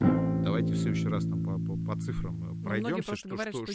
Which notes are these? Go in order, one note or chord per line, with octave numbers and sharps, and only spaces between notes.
A1 C4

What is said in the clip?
давайте в следующий раз там по, по, по цифрам э, пройдемся, что, говорят, что, что,